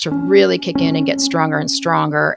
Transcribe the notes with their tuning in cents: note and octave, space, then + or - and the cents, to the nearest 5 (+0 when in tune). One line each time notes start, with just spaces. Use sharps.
C#4 +20
C#4 -20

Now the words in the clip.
to really kick in and get stronger and stronger.